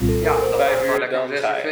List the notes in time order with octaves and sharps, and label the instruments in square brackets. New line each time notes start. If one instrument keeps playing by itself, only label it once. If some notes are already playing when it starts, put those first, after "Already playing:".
Already playing: [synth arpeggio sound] C2 A#2 G3 C4 F4
[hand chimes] A4
A#4
C5
C5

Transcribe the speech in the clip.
ja, Of dan vijf ga ik gewoon uur, lekker dan om zes ga uur je.